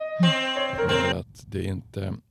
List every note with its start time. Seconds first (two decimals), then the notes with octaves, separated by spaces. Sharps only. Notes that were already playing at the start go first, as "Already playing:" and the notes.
Already playing: D#5
0.23 C4
0.56 C#5
0.78 A#4
0.88 C4 A#4